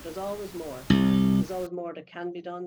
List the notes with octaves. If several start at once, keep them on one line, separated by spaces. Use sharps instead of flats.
C2